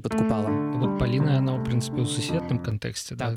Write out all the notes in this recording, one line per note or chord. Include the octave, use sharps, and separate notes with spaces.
A3
D3
G3
C3
A3
D3
F2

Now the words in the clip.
подкупала. Бок Полина, она, в принципе, у сусветным контексте, так.